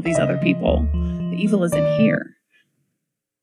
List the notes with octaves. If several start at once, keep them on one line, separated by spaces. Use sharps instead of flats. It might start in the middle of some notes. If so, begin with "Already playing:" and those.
E5
C#3 D#5
F3
D2
F3
F3
A#3
D#3 D5
C3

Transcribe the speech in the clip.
these other people. The evil isn't here.